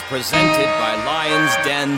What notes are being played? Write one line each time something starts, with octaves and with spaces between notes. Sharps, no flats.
D#4
C#5 G5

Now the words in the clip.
presented by Lions Den